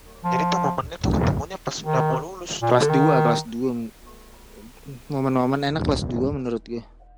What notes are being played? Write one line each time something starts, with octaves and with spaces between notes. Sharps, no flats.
F3
D#3
A#2
B2
D3
D#3